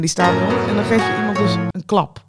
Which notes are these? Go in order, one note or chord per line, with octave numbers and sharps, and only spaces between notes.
A1 F#2 A2 C#4 A#4 A5 A#5
B2 B3
F#4 G#5
A2 F3 C#5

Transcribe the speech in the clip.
die stadion. En dan geef je iemand dus een klap.